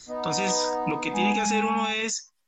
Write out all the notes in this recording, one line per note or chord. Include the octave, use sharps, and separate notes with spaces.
B3 D#4
G#3 G#5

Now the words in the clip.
Entonces, lo que tiene que hacer uno es,